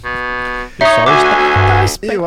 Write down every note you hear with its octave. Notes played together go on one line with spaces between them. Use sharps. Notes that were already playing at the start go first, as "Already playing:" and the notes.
B2
D#4 C#5 E5 D#6
D2 F#4 G#5 D6
G2